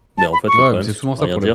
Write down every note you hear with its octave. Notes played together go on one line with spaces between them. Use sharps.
A5
B5
C#6